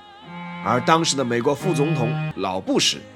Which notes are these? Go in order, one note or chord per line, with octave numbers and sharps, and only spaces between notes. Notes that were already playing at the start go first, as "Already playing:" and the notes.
F3
D#3